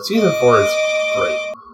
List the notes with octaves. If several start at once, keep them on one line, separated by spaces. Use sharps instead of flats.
D#5 D6